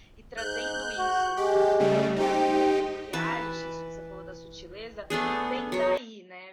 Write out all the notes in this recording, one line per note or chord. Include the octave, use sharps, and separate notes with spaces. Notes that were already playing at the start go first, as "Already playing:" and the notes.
G#2 F#6 G6
F#4
G#3 G4
C#3 G3 A3
C4 D#4 G4
E3 B4 A5
A3 B3 D4 G#4
F#3 C#5